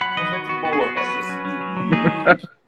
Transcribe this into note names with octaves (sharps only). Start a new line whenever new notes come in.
F#3 F#5 B5
D#3 B4 D#5
D#3 F#4
B3 F#4
B3 F#4
G#4
B3 F#4
F#3 F#4 B4
F#3
C#4
C#4
F#3
F#3
F#3 D#4 G#4
D#3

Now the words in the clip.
com gente boa, velho, assim, e...